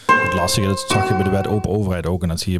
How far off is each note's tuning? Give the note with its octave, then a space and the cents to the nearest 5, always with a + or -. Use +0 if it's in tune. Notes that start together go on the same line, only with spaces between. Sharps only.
C5 +25
F#4 +35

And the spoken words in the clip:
het lastige, dat zag je bij de wet open overheid ook en dat zie je